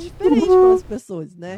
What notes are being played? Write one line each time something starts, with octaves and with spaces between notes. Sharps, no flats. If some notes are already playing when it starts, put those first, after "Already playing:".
F#4
D4
A#3
E4
F#4